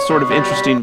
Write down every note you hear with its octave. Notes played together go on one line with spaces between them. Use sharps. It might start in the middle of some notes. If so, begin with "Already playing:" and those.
Already playing: C#5
B2
G3
G3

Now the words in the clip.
sort of interesting